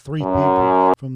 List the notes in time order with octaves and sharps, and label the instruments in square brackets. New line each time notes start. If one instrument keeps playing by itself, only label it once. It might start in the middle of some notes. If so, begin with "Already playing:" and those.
[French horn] F#2